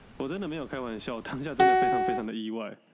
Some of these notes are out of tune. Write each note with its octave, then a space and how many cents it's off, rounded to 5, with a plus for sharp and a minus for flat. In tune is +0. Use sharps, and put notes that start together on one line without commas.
F#4 +15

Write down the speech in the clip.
我真的没有开玩笑， 当下真的非常非常的意外，